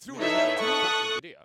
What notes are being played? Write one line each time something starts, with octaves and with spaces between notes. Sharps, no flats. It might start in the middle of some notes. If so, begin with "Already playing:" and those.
D#4 E4 A4 B4 C#5 E5
A4 C#6 D#6 F#6